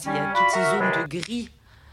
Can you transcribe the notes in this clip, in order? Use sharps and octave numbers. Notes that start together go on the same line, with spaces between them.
G3 C#4
F4 F#4 D5 B5
F#4 A#4 E5
D#2 C3 E3 G#3 D4 B5